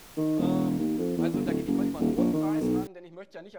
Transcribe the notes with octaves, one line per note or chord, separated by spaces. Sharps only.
D#3
E1
D#2
F2
E2
G1
D1
F#1
D#1
A#1
D#3
B1